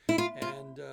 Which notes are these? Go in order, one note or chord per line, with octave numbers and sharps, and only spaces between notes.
E4
F4
F4